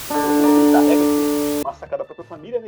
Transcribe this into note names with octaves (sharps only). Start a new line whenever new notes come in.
D3 D4
D5 A#5